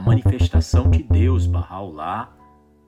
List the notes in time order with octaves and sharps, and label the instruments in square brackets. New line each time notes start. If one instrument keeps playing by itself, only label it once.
[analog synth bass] A#2
A2
G2
F2
E2
F2
F2
E2
F2